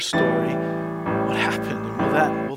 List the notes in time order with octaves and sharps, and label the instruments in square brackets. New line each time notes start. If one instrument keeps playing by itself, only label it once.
[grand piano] A1 A2 E3 G3 A6
A1 A2 G3
A1 A2 G3